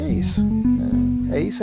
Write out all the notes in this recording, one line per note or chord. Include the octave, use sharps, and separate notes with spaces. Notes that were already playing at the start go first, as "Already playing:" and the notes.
Already playing: E2
F#1 F#3
F#1 G#3
A3
F#1 B3
B3
F#1 B3
F#1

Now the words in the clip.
é isso. Né? É isso